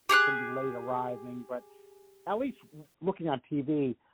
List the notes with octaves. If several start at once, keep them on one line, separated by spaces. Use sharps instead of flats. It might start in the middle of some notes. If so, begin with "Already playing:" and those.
G4 G#4 C#6 F#6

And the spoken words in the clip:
can be late arriving, but at least looking on TV,